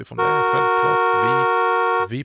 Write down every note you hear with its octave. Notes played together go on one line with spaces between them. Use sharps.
F#4 A#4